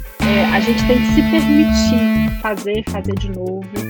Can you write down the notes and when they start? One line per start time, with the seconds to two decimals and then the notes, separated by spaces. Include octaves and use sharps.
0.23 A3 C6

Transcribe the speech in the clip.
é, a gente tem que se permitir fazer, fazer de novo,